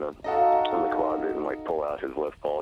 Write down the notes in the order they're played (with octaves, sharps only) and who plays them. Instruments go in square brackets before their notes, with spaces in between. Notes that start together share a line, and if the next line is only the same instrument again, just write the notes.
[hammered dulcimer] D#4 F5 [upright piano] F#4 A4 D#5